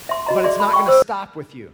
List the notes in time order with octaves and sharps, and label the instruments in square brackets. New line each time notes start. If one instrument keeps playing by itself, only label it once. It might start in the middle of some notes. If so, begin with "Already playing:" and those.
[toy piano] E5 C6
F#4 D#5 A#5
G#4 D5 E5 C6
B5
G5 C#6
C5 E6